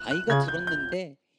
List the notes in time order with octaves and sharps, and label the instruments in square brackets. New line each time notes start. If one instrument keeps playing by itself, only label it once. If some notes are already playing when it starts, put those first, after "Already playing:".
Already playing: [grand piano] F#6
F#6
[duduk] C#3 [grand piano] G#6
[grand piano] G6
G6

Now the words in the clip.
나이가 들었는데